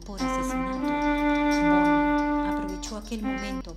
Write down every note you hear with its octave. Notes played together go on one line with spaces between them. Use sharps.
C4
C4
D4
C4